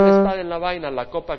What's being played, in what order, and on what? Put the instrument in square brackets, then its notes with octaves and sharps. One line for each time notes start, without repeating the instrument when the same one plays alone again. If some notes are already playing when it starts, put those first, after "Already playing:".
Already playing: [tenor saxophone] G3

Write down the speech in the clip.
la espada en la vaina, la copa